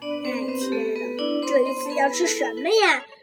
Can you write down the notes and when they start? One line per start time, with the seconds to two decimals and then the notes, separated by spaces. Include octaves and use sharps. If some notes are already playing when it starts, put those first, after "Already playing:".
0.02 B3 D4 D5
0.25 B3 C4 C5
0.42 B4
0.48 B3 C4 C5
0.61 G4
0.72 A3 B3 A4
0.95 B3 B4
1.19 D4 E4 D5
1.42 B3 C5 C6
1.66 B3 C5 C6
1.89 B3 B4 B5
2.13 E4
2.21 A4 A5
2.37 E4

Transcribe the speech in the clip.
：“哎，亲爱的，这一次要吃什么呀？